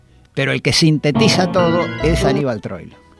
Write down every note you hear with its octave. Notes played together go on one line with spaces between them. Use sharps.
A2 C#3 A3 A#3 C#4
F3
A#2 E3 B5 F6 F#6
C6 F#6 G#6
B1 E4 B6
G3 G#3 G4